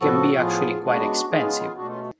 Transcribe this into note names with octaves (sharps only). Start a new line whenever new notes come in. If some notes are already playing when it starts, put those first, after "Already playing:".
Already playing: A2 F3 B3 F#4 A4
A2 F3 B3 F4 G#4
C#3 G#3 B3 D4 F#4
C#3 G#3 B3 F4 G#4
B2 A3 D4 F#4
C#4 F4